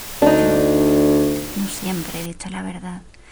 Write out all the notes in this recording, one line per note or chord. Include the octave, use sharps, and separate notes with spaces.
D2 D4 D#4